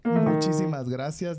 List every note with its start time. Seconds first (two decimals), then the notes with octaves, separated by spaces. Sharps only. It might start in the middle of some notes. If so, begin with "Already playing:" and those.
0.05 A#3
0.16 A3
0.26 D#3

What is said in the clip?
Muchísimas gracias.